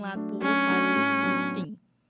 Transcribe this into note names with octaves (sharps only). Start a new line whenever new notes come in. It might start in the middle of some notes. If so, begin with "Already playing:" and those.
Already playing: F#3
A3 D4 F#4
F#3 C#4
A3 D4 F#4
A2
F#3 B3 D4